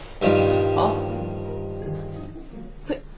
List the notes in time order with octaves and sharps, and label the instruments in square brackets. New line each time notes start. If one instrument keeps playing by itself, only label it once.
[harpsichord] G2 D#3 F3 G3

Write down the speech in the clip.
啊？不是，